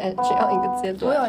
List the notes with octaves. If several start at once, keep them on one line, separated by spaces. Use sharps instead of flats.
B3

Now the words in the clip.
这样一个阶段我。